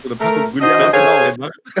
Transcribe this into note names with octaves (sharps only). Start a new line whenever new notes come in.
A3 A#4
D4 F#4 C5 D#5
G#4 A4 C5 C#5 F5 G#5